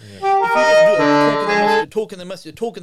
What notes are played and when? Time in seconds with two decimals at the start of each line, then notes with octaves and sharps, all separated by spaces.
0.22 G4
0.41 A#4
0.55 D#5
0.98 D3
1.46 G#3
1.65 A4